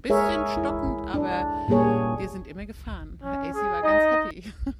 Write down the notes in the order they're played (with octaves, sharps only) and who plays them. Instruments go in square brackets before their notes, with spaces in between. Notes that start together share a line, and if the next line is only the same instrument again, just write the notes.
[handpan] G#3 G#4 A#4 C#5 E5
E4
D4
A#2 G3 A#3 G#4 C#5
[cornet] C#4
G#4
[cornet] D#4 [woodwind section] D#5